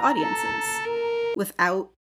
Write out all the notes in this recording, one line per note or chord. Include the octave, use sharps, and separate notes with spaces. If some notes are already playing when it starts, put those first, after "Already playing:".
Already playing: A#5
A4
A#4